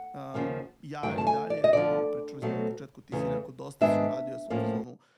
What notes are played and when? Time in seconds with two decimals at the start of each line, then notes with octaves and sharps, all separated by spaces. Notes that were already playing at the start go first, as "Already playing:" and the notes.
Already playing: F#5
0.34 D#2 C#3 F3 A#3 C#4
1.03 G2 D#3 F#3 A3 G5
1.18 A5
1.27 G#5
1.50 D5
1.64 D#5
1.73 D2 D3 F3 D5
2.42 B2 F#3 A3 C4
3.12 E2 C#3 E3 A3
3.81 G#2 D#3 G#3 B3 D4 E5
4.50 A2 F3 A#3 C#4